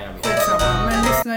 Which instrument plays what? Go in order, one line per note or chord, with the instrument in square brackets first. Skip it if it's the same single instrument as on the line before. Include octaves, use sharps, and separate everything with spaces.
[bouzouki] A#2 E4
D5 D#5
[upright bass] F#1 [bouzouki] B2 D#4 F#4
[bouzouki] G4 G#4
C3 A#3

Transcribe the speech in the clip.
jag vet. Jag Skitsamma, kan men lyssna